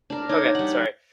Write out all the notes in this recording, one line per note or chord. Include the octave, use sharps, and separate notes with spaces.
D4 A#4
D#4 C#5 D6 G#6
G3 F#5